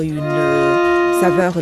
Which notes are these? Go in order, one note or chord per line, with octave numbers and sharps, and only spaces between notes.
F4 D#5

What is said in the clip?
une euh, saveur